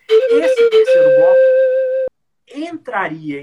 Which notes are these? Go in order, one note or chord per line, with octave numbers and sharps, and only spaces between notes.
A4
C5
A#4
C5
A#4
A4
C5